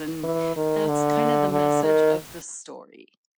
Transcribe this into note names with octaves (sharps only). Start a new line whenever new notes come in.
E3
D#3
D3
D3
D#3